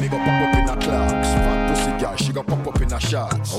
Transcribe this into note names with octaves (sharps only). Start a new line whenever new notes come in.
C#4 G5 A#5
G#3 C4 D#4 D#5 F5 G5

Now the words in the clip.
Me go pop up in a clocks. Fat pussy girl, she go pop up in a shorts.